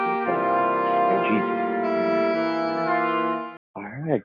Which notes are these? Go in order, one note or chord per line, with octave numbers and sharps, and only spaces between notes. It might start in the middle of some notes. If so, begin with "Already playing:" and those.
Already playing: A#3 G4
C3 E3 G3 A#3 F4
A2 G3 A#3
E4
E3 A#3
F4